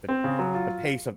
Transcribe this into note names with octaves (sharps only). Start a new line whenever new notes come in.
C4
C#3
F#3
F4